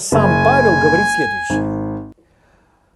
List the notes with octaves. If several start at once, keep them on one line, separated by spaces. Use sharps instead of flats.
F#1 G#5
G#1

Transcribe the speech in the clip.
сам Павел говорит следующее.